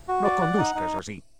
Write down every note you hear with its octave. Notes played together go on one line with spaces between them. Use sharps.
F#4
D5
F#5
D#4
D#4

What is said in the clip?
No conduzcas así,